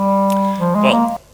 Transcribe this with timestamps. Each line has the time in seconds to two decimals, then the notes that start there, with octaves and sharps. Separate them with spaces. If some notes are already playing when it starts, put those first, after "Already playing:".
Already playing: G3
0.59 F3
0.75 G#3
0.92 A#3